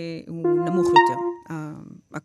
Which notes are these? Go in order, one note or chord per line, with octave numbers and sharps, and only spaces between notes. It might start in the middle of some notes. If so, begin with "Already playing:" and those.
F4
A#5